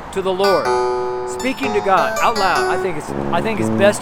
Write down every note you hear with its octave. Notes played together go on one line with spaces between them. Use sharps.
D4
B2
A5
G#2
A3
D5
C#4
F#4
C#2
A2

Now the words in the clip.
to the Lord, speaking to God out loud. I think it's I think it's best